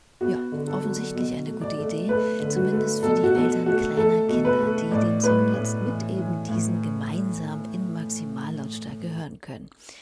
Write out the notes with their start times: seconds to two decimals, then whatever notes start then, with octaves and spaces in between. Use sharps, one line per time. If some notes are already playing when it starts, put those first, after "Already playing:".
0.21 B3 F#4
0.52 D3
0.68 A4
0.83 F#3
1.15 B2
1.46 A3
1.61 D5
1.78 A3
2.09 A3 B4
2.40 D3
2.56 F#4
2.72 A3
3.03 B2 A4
3.24 F#4
3.35 B2 A4
3.66 A3 F#4
3.97 A3 A4
4.29 B2
4.45 B4
4.60 A3
4.91 A2 D5
5.23 A2 B4
5.54 A2
5.86 E3
6.18 E3
6.49 A2